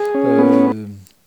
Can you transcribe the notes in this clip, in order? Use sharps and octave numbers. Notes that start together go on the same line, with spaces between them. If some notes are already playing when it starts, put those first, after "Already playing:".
Already playing: G#4
C#4
B3